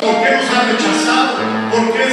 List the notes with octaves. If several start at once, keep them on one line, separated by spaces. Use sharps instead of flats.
F5
A3
D#4
A2